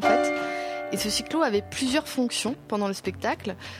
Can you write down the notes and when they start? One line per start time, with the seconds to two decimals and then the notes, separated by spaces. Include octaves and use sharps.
0.02 D4 F#4 D5 F5 G5